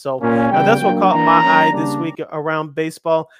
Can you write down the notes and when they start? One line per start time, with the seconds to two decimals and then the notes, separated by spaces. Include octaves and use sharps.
0.21 A#2 A#3 C#4
0.51 C#3 G3 B3 G5
0.80 F#3 A#3 D4
1.11 E3 A#3 D4 A#5
1.41 F#3 A#3 C#4
1.71 C#3 G3 A#3 D4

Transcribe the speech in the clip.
So uh, that's what caught my eye this week around baseball.